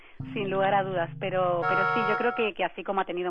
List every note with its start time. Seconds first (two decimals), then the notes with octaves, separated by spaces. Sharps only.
0.20 C3 D#3 C4
1.62 A#4 C#5 F#5 E6 F6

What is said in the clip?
Sin lugar a dudas, pero, pero sí, yo creo que, que así como ha tenido